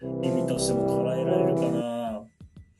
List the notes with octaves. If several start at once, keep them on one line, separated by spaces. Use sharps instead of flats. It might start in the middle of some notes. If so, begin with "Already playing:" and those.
Already playing: C2 C3 E3
F3
G3
F#3